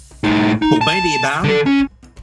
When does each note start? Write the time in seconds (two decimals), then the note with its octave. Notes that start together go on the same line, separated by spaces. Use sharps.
0.24 A2 D#4
0.62 D#4
0.81 A5
1.44 D3 A4
1.66 C#4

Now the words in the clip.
pour bien des bandes.